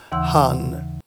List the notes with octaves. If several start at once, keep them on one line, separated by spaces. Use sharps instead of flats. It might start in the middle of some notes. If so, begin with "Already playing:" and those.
D#2 C#3 E3 F#5 C6 E6